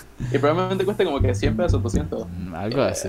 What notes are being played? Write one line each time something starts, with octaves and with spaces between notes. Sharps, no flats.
B2
G2
A2
G2
F2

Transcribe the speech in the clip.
y probablemente cueste como que 100 pesos, 200. Mm, Algo así.